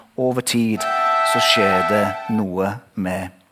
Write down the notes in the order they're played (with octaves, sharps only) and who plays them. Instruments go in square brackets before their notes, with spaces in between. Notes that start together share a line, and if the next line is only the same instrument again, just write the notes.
[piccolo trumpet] E5 [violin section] F#5 G5 A5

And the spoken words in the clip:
over tid så skjer det noe med